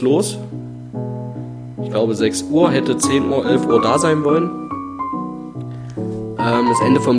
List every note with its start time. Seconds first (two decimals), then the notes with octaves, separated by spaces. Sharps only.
0.09 B2 G#3
0.52 B1
0.93 B2 G#3
1.35 B1
1.77 B2 G#3
2.19 F#2
2.61 D#3 F#3 B3
3.03 F#2 C#6
3.44 D#3 F#3 B3
3.70 D6
3.78 C#6
3.87 F#2 C6
4.29 D#3 F#3 B3 D6
4.71 F#2 C#6
4.99 C6
5.12 D#3 F#3 B3
5.55 B1
5.97 A2 F#3 A3
6.39 B1 A#5
6.52 B5
6.66 A#5
6.74 C6
6.80 A2 F#3 A3 B5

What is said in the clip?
los. Ich glaube 6 Uhr, hätte 10 Uhr, 11 Uhr da sein wollen. Ähm, das Ende vom